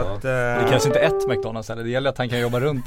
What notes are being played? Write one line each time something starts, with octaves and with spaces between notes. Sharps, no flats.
G4
C#4
A4
D5
G4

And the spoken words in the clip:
att, eh, Det krävs inte ett McDonalds heller, det gäller att han kan jobba runt